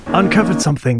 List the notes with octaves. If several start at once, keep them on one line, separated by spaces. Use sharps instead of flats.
D#2 D#3 A#3 C#4
D#4
C#4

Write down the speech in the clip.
uncovered something